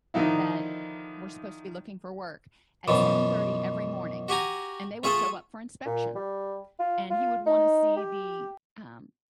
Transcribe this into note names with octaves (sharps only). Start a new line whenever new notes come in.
D3 D#3 F3 D#4 E4
F#2 B2 E3 F3
F#4 G4 G#5 A#5
A3 F4 G#4 A4
A#2
G3
F4
F4
D#4
G4